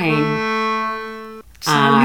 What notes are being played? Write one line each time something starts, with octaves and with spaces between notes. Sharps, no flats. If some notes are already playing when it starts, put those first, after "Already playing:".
A3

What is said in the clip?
heen. Zou